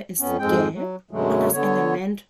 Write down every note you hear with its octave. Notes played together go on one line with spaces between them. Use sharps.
F2 B3 C#4
F2 G#2 G#3 C4 G5
F#3
F#2 B2 D3 F#3 G#3 A3
D3 B3 C#5